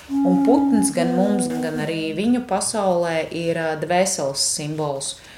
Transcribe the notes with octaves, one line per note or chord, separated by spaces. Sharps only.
C#4
B3
B3
G#3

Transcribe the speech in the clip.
Un putns gan mums, gan arī viņu pasaulē ir dvēseles simbols